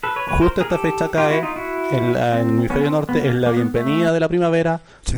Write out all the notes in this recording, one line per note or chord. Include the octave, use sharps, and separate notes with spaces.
A4 B4
B4 C#5
B4 C#5
A#4 C5
G#4 A#4
G4 A4
F4 G4
E4 F#4
D#4 F4
E4 F#4
C4
B3 C#4
C4
B3
A#3
A#3
B3
A3